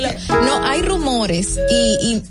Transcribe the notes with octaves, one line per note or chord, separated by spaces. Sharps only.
E4 G#4 A#4
C#5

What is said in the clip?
lo- no hay rumores y,